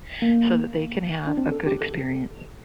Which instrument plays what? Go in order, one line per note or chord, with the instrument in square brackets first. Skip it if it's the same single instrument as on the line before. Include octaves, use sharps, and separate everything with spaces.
[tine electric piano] A#3
D4
C4
A4
G4
A4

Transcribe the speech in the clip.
so that they can have a good experience.